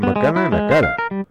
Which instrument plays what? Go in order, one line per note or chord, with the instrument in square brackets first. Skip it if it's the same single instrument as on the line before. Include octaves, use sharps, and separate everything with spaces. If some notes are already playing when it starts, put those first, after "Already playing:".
[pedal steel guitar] B3
G#3
E4
G#3
C5
F5
A#4
G3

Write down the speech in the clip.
macana en la cara.